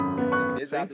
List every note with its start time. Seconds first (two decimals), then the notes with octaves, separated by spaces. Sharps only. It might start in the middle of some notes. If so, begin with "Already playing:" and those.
Already playing: G#1 F#2 B5 D#6
0.18 B3
0.32 C#6 F#6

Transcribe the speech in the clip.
é, é pesado.